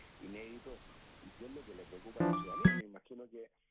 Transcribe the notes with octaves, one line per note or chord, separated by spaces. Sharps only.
E3 F3 D4
D6
F3 F#3 B3 G#6 B6